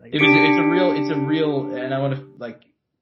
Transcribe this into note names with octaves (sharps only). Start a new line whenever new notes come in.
D4 G4 B6 C#7 D7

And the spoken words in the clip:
Like, it was it's a real it's a real and I want to like